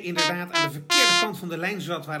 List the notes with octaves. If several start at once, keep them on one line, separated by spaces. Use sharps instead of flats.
D#4
E4
F4